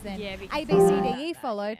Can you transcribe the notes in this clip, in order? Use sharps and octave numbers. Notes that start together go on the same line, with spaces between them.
F3 G3 F4 G4